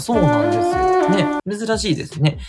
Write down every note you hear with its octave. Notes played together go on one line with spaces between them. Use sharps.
D4
F4
F#4
D4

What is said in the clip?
そうなんですよ。ね、珍しいですね。